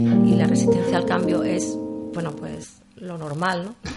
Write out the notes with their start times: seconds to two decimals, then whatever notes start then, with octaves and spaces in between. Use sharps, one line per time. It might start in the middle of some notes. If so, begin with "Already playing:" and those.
Already playing: A#2
0.12 G3
0.31 A#2
0.49 C4
0.67 A#4
0.87 C4
1.05 A3
1.23 D#4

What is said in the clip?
y la resistencia al cambio es, bueno, pues lo normal, ¿no?